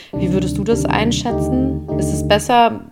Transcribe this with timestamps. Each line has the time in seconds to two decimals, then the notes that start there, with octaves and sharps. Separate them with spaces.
0.13 D2 C3 D#3 G3 D4
0.71 D2 C3 D#3 G3 D4
1.30 D#2 D3 A3 D#4 G4
1.88 D#2 D3 A3 D#4 G4